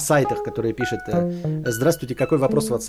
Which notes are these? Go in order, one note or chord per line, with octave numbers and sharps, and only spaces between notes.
G#4
F#5
F3
D#3
F#6
E6
A3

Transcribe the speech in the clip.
сайтах, которые пишет э, «Здравствуйте, какой вопрос вас